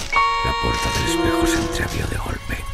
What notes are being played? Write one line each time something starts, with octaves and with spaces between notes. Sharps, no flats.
A#4 C#6 C#7
E3 F4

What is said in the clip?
la puerta del espejo se entreabrió de golpe.